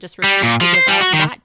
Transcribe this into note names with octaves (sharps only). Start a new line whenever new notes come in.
G3
A#2
F3
C5
G3
F#4
D#3